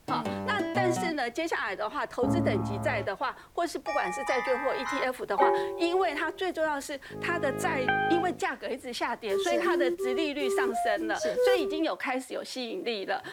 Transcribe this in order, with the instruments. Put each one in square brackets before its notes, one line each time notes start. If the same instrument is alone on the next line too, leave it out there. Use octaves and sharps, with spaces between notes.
[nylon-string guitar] D#3
G2
E4
B2
F#3
[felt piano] C#2 A2
[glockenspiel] G#5 D6 A#6 D7
B5 D#6 A6 B6 C7
A5 G6
B5 C6 E6 F#6 A#6 C7
[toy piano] F4 G4 C#5 G5 G#5
[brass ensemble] G#1 G#4
[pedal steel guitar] G5
[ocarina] G4
D5
F4
G4
G4
F5
E4
D#5
B4
G4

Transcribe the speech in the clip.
好，那但是呢，接下来的话，投资等级债的话，或是不管是债券或 ETF 的话，因为它最重要是它的债，因为价格一直下跌，所以它的值利率上升了，所以已经有开始有吸引力了。